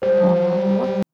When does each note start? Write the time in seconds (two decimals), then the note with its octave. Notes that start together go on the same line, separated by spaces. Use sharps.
0.02 G3 C5
0.16 F#3
0.30 F3
0.43 F#3
0.57 G3
0.84 G3